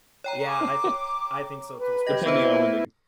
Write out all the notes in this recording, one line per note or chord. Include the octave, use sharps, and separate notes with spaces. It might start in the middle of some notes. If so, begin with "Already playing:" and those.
C#5 G5 A#5
D6
B4
G4 D#5 A#6
B3 E4 B4 C5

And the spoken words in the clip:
Yeah, I think I think so too. Depending on when the